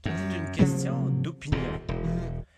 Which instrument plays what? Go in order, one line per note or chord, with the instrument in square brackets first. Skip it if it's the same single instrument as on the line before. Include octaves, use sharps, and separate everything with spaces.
[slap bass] F#2
C3 F3 F#3 A#3
D#1 E2 G#2
E1